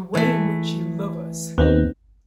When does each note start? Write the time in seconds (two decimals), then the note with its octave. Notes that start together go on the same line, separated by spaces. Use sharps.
0.15 E3 A3
1.58 D#2 B3 C4 D#4